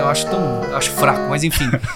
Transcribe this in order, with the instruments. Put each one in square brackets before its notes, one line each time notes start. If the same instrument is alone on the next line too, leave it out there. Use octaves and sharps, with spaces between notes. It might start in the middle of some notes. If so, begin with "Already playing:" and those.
Already playing: [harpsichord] D#2 D#4
D#3 F#3 A4
C#2 B4
A4
C#3 G#3 F#4
F#4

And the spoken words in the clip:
Eu acho tão. Acho fraco, mas enfim.